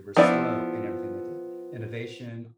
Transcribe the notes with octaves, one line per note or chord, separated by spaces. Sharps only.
F3 B3 E4 D5